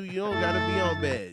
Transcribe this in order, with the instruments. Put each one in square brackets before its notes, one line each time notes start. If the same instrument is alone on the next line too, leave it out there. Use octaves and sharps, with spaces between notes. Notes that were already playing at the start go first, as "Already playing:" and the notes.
[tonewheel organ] F#2 E4 [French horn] A3 [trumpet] A4 [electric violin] A6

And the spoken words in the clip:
You don't got to be on bad.